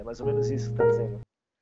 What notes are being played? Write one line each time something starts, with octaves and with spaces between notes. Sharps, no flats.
A#2 G#3 G#4
A#2 G#3
A#2 G#3 A#4